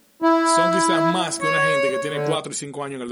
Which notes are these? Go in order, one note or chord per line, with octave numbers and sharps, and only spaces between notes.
E4
C#5
D3